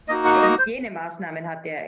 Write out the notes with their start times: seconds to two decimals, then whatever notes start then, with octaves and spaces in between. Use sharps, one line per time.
0.08 A#3 D#4 F#4 D#5
0.25 F#5
0.42 D#5
0.58 C5